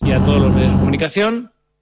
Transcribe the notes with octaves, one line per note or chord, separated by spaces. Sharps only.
F#1 C2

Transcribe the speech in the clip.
y a todos los medios de comunicación,